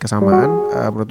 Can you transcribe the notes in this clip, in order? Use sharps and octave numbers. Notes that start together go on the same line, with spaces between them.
G3
F#4
G#4